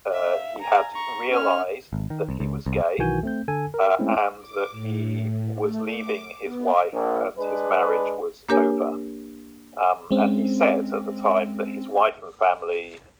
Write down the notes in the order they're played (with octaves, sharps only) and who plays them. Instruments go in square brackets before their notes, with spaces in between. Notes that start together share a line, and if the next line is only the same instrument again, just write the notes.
[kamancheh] E5 F5
G#5 A#5
A#5 C#6
C#4 F6
[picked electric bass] G#1
D#3
C2
C#2
C2
[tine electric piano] B1 D#3 E3 F#4 G#5 G6
A3 C4 G6
D3 A4 G#5
A#4
G#3 A3 C4 C#4 E4
[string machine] D6
A2
A3
D6
B3
[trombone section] A#1
G#3 D4 B4
[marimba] A#3 D4 G4 A#4 C#5 G#5
[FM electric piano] G#3 C4 C#4